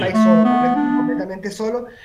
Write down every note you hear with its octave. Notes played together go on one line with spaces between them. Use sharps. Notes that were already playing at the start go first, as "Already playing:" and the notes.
A3
B3
D4